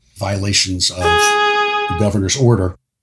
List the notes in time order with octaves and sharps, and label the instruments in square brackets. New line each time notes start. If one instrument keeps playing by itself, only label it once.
[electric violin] G#4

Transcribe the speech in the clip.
violations of the governor's order